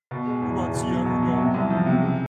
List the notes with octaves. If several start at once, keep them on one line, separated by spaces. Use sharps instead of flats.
B2
G#3
E2
E2
B2
F#3
B2
F#3
C3
C2
F3
C3
C#3